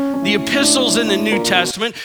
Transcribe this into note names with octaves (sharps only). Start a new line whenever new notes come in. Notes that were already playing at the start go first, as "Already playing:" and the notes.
Already playing: C#4
C#4
A2
A2
D4
A2
A2
A#2 A#4
A#2
B2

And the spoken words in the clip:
The epistles in the New Testament